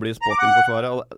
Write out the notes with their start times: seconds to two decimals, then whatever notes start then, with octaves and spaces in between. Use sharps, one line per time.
0.22 A#5
0.30 D6
0.39 F#5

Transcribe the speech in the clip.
blir Sporting-forsvaret.